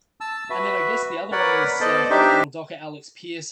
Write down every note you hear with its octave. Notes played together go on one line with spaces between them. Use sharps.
A5 E6
F#4 B4 E5
A#4 B4 C#5 D5 F#5 B5
B3 A4 C5 D5 D#5 A5
D4 D#4 G4 C5 E5